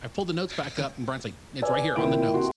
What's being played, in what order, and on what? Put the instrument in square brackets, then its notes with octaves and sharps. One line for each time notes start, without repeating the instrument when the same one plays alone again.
[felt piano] B4 D5 G#5 E6
A#2 D#3 E4 G5 D7
C3 F#4 C6